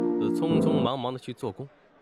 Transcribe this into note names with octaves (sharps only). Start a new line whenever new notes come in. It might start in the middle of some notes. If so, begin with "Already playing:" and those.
Already playing: F3 A#3 D4
A2 E3 G3 C4